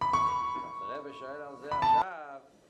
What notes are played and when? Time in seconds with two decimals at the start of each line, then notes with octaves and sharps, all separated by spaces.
0.01 B5
0.13 C#6
1.71 B5
1.82 A5